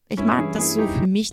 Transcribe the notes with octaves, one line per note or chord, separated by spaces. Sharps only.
G2 C#4 E4
E3 E4 G#4
A#3 E4 G#4
D#4 E4 G4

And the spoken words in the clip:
Ich mag das so für mich.